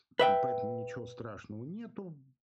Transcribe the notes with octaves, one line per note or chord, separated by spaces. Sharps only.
B4 E5 G5